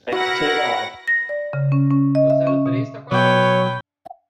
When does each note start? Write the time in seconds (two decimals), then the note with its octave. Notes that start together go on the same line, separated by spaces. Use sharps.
0.12 E4 F#4 A#4 B4 F#5 A#6
1.08 A#6
1.29 D5
1.53 C#3
1.72 C#4
1.91 C#4
2.15 D#5
2.30 E5
2.47 C#4
2.66 B2
3.11 B2 F#3 B4 C#5 G5